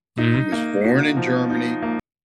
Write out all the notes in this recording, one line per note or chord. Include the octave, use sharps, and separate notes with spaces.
D#4
A#3
F#4
F3
D#4
A#3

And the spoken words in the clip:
Mm-hmm. He was born in Germany